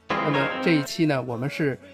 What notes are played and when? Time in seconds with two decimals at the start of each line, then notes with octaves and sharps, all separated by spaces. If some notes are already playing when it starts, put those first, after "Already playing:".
0.10 E3 G3 G#3 C4 E4 F4
0.34 C#4 D#4 A#4 C5 C#5
0.51 C4